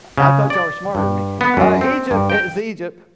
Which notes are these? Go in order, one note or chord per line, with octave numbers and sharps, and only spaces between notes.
C#3
D5
G2
B3
F#2
C4
G2
G5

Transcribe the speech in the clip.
I thought y'all were smarter than me. Uh, Egypt is Egypt.